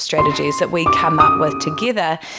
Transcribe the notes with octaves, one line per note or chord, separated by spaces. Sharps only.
C6
D6
D#6